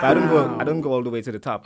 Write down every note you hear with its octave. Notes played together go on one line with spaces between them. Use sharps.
E3 G3 B3 D#4 G4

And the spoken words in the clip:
But I don't go I don't go all the way to the top.